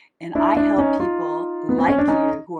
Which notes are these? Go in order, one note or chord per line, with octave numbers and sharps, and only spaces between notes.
D4 E4
D4 E4
C#4 D#4
D#4 F4
B3
C4
C#4
D4
C#4 D#4